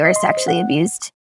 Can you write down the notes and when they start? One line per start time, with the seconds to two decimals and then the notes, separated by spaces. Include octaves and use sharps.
0.05 D#5
0.16 C6
0.27 D#5
0.37 C5
0.48 F#5